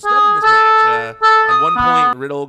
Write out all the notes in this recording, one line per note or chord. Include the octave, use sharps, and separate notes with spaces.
G#4
A4
A4
D#6
B3